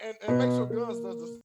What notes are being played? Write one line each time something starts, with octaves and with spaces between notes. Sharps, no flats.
B2 B3
A#3